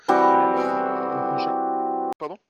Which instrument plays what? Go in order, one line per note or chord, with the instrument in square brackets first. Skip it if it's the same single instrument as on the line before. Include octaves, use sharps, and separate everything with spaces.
[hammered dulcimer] E3 G3 C4 F#4